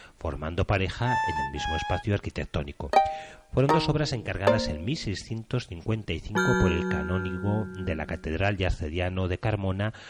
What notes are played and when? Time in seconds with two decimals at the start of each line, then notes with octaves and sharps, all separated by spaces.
1.05 A5
1.58 G#5
2.93 D#5 G5
3.69 D#3 A#4
4.47 A#3 C5 D5
6.35 F#3 F#4 F6 G6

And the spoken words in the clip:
formando pareja en el mismo espacio arquitectónico. Fueron dos obras encargadas en 1655 por el canónigo de la Catedral Yarcediano de Carmona,